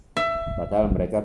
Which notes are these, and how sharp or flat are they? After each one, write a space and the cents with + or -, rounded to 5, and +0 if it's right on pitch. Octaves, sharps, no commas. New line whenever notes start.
E5 +20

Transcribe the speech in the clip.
padahal mereka